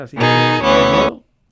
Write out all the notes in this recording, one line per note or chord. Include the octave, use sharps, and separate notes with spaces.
B2 D#3 D#4 G#4
D2 E3 B3 C#4